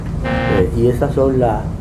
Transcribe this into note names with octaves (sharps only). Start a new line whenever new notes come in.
A#2 C4